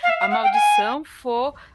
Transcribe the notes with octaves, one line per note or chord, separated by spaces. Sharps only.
F5
E5
F5
F#5
G5
G#5